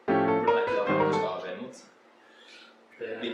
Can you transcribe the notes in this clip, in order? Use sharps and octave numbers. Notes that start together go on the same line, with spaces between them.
A2 F3 A3 C#4 G4
A4
A#4
B4
G#2 D#3 G3 C5
A#4
A4